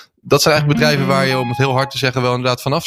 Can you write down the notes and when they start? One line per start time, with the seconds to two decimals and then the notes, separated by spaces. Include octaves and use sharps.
0.56 D3
0.75 A#3
0.96 F#3
1.31 G#5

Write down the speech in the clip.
dat zijn eigenlijk bedrijven waar je, om het heel hard te zeggen, wel inderdaad vanaf